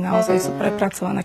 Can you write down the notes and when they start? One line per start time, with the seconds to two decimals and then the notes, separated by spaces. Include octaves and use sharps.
0.12 A3
0.28 F#3
0.43 C#3
0.62 G#3